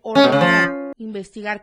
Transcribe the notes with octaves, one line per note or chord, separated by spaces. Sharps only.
C#4
B2
C#3
F3